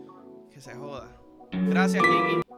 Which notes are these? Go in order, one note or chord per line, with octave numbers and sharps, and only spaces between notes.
F#2
A4
E3 A#3 B3 F4 D6 B6